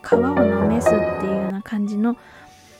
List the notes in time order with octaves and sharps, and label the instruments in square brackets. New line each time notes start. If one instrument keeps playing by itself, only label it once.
[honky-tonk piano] F#2 A#4
F#2 D5
E2
F3 D#5